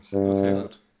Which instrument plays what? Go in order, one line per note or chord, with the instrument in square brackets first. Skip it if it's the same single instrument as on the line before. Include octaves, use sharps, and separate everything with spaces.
[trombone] G2